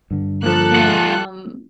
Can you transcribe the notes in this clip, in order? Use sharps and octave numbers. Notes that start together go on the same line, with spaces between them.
G2 D3
F3 A#3 A4 F#6
F4 F#5